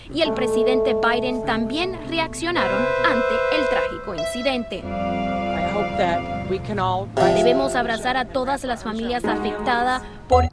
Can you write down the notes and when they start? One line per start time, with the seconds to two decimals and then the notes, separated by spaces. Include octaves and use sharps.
0.25 G#3 A3
2.57 B4 C5 E5
4.18 E5
4.83 F2 G3 D5 F5
7.17 C3 F3
9.24 G#3 D#4 F#4
10.32 E2 F#5